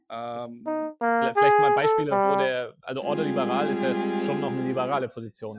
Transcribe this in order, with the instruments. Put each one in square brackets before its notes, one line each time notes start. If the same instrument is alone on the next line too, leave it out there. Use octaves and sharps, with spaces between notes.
[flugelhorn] D#4
A#3
G#4
A4
G3
[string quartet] G3 G#3 C4 F4 G4 G#4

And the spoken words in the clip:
Ähm, vielleicht mal Beispiele, wo der, also ordoliberal ist ja schon noch eine liberale Position.